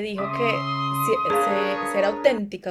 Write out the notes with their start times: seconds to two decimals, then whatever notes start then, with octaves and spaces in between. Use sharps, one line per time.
0.18 C#3 E5 C6 D6 D#6
1.30 D4 G#4 A#4 B4 C#5 F5